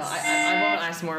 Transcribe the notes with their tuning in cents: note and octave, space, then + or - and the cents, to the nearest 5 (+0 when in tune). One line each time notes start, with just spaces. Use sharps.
D#4 -30 F5 +0